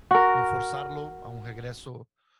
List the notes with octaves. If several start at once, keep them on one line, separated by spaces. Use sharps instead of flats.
F#4 A#4